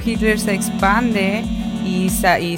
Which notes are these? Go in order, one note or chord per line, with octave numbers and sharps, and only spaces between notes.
F#3 A3 A#3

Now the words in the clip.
Hitler se expande y, sa- y